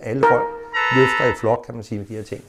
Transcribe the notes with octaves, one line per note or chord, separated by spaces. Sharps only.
A#4
A4 B4 A#5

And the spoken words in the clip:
Alle folk løfter i flok, kan man sige, med de her ting.